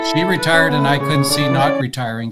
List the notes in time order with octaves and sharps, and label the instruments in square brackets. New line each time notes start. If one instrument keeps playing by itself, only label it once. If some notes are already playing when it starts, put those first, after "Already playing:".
Already playing: [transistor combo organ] E4 [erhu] A4
[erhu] B4
[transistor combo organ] C#4
[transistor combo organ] B3 [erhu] B4
[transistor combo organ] A3
D3
[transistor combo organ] C#3 [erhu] C#5
[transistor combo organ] C#3
[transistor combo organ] D3 [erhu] D5
[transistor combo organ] D3
E3
C#4